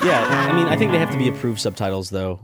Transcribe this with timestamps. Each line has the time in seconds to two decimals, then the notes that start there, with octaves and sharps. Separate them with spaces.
0.09 B3 D4 F#4
0.29 C#3 E3
0.49 B3 D4 F#4
0.68 A2 C#3
0.89 G#3 B3 D4
1.09 C#3